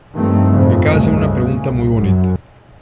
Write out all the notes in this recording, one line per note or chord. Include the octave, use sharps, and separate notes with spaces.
G2 D#3 F3 A3 C4
F2 A2 C#3 F3
C#2 G2 A#2 G#3 A3
C#3
C2
F#2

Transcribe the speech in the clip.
me acaba de hacer una pregunta muy bonita.